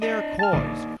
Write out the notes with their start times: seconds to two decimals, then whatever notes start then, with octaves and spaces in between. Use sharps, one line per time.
0.02 D4 D#5
0.39 A5 F6
0.53 A#1 D3 A#3 D#4 D5